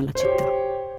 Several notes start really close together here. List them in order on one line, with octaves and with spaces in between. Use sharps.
C5 C#5 G4